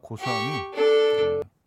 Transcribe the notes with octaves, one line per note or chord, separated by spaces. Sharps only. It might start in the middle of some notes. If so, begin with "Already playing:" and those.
G4 C#6
D4 A4